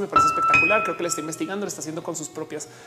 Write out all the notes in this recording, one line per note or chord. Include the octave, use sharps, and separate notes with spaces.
E6
D#7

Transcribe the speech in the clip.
Me parece espectacular. Creo que le está investigando, lo está haciendo con sus propias